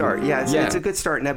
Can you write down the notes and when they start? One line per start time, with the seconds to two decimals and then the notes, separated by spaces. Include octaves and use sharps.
0.03 G#3 F4
0.22 G4
0.39 F3 F4
0.57 D#4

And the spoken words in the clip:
a start. Yeah it's, it's a good start that.